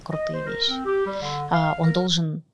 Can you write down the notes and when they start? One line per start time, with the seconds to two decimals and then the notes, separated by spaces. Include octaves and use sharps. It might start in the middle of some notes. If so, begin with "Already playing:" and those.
0.12 D#5
0.34 C5
0.47 A#4
0.69 C4
0.85 G4
1.06 G3
1.22 D3
1.52 F5
1.83 A#4